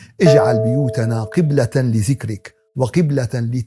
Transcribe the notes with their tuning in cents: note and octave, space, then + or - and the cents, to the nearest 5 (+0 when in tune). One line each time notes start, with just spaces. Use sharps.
A4 +0 E5 -25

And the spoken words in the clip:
اجعل بيوتنا قبلة لذكرك وقبلة